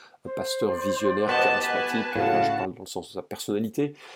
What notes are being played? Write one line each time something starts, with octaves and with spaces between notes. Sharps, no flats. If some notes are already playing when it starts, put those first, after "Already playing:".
C5
D5
B3 F#4 G4 D#5 A5
B4 G#5 A5
A2 C#3 F#4 F5 A5